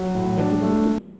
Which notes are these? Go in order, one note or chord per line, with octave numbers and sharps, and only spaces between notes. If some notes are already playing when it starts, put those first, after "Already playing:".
Already playing: F#3
A2
D4
A3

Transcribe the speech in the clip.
mas tudo muito